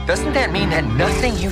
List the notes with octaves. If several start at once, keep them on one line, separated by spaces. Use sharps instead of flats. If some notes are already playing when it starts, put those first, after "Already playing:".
D#2 D3 G3
D2 C3 E3
F2 D3 G3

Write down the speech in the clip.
doesn't that mean that nothing you